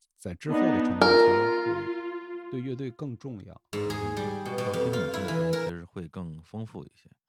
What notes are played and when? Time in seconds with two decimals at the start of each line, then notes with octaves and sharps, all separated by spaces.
0.47 B3 D4 D#4
1.02 F4 A#4
3.73 G#2
3.90 G#4
4.17 G3
4.45 B2
4.58 B2
4.73 F2
4.93 F4
5.14 E4
5.28 E3
5.53 A#4